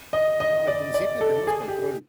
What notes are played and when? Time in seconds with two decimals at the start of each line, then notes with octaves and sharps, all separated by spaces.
0.13 D#5
0.40 D#5
0.67 D5
0.94 D5
1.21 A4
1.47 G#4
1.68 G4